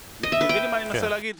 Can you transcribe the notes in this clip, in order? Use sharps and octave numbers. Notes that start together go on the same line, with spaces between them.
D#5
E5
B4
G5